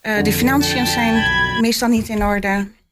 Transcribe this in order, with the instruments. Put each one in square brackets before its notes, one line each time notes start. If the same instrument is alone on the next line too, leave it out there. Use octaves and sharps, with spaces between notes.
[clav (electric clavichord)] F2 D3
[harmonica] G5 A5
[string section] B1 B5 G#6